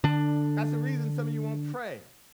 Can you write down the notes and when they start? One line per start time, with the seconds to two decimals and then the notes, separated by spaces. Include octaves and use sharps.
0.04 D3 D4